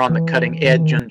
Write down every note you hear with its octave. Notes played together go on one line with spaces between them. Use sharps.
E3
D#3
E3
D#3